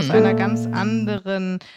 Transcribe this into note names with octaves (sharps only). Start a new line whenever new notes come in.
A#2 A3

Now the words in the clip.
aus einer ganz anderen